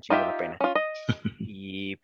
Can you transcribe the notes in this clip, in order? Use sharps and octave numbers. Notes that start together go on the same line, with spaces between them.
D#4 F4 G4 E5
C#4 F4
D#5